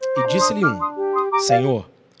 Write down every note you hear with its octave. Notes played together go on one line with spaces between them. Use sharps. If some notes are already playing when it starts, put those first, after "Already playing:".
Already playing: C5
A#5 D6
D4
C6 D#6
D4 D6 F6
C6 D#6
G4
C6 D#6
G4 A#5 D6
D5 F5